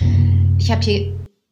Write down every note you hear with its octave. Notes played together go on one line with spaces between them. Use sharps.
F#2 C3 A#3